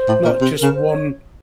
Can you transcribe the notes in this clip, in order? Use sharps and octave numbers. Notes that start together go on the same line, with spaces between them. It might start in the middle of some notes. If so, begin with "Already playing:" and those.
Already playing: C5
A2
A#2
C3
C#3 A#4
C5
C#5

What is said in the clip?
not just one